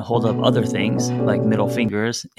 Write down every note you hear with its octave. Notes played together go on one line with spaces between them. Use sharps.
B2
A3 C#4
B2
A3 C#4
B2
A3 C#4 G4 D5
B2
A3 C#4 G4 D5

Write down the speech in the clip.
hold up other things like middle fingers